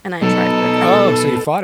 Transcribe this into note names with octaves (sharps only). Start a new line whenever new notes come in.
B2 F#3 D#4 A4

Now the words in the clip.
and I tried to kind of Oh, so you fought